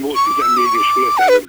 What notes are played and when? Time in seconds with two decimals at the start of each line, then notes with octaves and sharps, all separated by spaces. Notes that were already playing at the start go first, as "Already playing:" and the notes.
0.16 C#6
0.26 D6
0.42 E6
0.57 D6
0.66 C#6
0.75 D6
1.18 F#5
1.29 B4